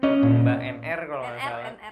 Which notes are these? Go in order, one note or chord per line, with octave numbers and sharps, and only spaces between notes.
C#4 D#5
A#2